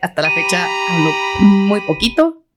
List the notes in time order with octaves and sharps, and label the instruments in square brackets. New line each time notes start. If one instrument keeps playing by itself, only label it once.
[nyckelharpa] G4 [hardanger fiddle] A#5 [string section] B5 [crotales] D#7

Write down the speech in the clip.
Hasta la fecha hablo muy poquito.